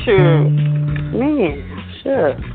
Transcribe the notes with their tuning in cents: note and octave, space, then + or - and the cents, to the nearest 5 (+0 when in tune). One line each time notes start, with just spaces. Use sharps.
D3 +10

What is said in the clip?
shoot. Man, sure.